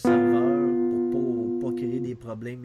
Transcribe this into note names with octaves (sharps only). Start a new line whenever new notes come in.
B3 F4